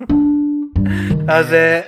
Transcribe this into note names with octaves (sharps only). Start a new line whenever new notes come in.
D4
G2
D#3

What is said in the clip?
אז אה.